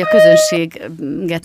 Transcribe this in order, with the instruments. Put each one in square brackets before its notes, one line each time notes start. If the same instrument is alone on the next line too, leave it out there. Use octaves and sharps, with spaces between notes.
[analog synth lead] D#5